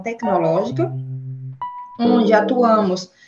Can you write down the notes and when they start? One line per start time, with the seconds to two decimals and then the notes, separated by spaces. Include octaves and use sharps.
0.23 D5 F#5 A#5
0.71 C3
1.62 B5
2.05 G3 D#4 A4 A#4 C5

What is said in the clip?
Tecnológica, onde atuamos